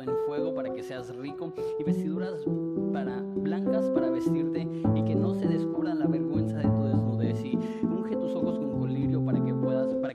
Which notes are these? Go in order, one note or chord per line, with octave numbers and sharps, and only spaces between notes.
A4
C4
F#4
F#4
F#4
A4
F#3
A4
E3
G3
G3
G3
C4
E4
E3
E3
A2
G3
E3
D#4
E3
A2
A2
A2
A3
A3
A3
C4
A3
C3
C3
A3
C4
C4